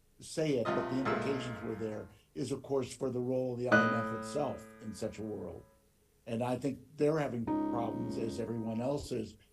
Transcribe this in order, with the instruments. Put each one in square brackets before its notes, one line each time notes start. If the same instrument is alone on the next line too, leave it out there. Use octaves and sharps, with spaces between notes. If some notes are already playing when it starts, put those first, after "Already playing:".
[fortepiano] B1 C3 F4 D#5
B1 A#2 G#3 A3 E6
A2 D#5 F#6
[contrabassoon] C#2 [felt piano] D#4